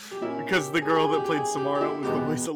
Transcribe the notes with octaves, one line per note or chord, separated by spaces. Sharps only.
G4
A#2 A#3 C#4 E4
G4
G#4
G4
G#4
G4
G4
G#4
G4
G4
E4
E2 B2 G#3 B3 G4